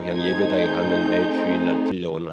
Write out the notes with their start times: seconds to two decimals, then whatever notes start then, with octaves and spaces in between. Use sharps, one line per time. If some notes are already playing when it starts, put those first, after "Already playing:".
Already playing: A3 C4 D#4 G#4
0.13 G#6
0.57 G6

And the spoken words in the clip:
그냥 예배당에 가면 매 주일날 들려오는